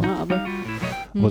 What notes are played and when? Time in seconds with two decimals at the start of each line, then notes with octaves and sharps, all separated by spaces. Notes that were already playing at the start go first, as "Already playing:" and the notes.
0.04 D#4
0.30 G3 D#4 F5
0.45 G3 F4 F#4
0.65 A2 E4
0.81 F2 B2 F#3 A3 C#5 D#5
0.92 G5